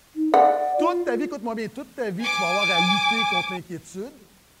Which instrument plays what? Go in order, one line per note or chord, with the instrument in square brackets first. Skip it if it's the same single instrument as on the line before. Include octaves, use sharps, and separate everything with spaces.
[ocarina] D#4
[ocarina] D5 [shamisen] F#5
[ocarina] F4
[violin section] G#5 D6